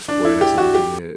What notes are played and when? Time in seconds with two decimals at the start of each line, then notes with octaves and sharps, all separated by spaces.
0.08 D4
0.25 E4
0.41 G4
0.58 F#4
0.74 G4